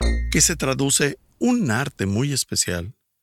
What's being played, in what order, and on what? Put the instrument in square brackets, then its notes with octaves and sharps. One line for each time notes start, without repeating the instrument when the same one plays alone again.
[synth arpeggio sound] A#1 A#6 C7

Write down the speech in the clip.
que se traduce un arte muy especial.